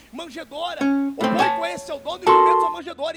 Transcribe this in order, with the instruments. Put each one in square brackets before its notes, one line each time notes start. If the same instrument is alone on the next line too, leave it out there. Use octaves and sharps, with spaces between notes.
[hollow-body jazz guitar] C#4
A2 C4
C#5 G#5 A5
[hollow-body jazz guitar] F#4 A4 A#4 [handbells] A5 C6